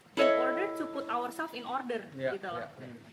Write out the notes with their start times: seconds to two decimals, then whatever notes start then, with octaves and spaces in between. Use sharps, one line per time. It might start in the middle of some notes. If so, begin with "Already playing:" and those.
0.17 E4 A4 C#5 D#5 E5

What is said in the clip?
in order to put ourselves in order Ya, gitu loh. ya, ya.